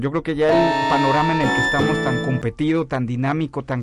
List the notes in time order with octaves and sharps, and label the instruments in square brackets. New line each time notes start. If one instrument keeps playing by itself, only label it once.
[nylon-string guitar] C#3 C#4 [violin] D#4 A4 [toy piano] E5 B5
[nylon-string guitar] F#3 C#4 E4 [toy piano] B4 [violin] A6
[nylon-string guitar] E3 A3 D4 [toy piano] C#4 A4